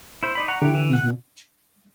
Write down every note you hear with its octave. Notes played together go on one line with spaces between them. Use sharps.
E4 C5
D#4 D5 B5
F#5 A#5 C#6
D3 E4 G4
E3
F#5